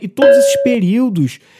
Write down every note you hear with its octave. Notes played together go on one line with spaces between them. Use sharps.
C#5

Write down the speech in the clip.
E todos esses períodos